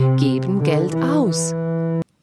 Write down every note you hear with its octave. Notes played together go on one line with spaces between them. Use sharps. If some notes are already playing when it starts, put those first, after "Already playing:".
Already playing: C3
D3
E3
E3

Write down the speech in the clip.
geben Geld aus.